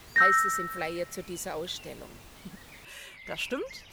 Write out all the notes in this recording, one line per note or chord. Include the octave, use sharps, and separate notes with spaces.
E6 G6 A#6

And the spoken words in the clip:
heißt es im Flyer zu dieser Ausstellung. Das stimmt.